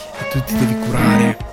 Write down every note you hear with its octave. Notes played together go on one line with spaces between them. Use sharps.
C#5
A3
D#3 E3 G#3 A#3 B3 D#4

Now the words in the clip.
e tu ti devi curare